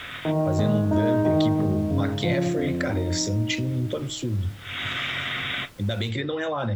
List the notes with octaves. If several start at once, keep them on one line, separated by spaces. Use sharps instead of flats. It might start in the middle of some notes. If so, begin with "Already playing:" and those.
D#3
G#3
D#4
D#3
G#3
C#3
F3
F2
D#4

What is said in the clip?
fazendo um dump aqui pro McCaffrey. Cara, ia ser um time muito absurdo. Ainda bem que ele não é lá, né?